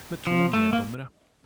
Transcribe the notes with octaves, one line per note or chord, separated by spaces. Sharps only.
F3
A3
A#3